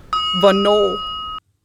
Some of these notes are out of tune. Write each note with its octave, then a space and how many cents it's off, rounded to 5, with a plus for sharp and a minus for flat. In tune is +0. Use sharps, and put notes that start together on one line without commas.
D#6 +30